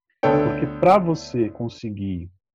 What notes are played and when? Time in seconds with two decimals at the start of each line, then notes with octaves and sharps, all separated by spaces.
0.23 D2 B3 A4 C#5 G5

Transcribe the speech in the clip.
Porque para você conseguir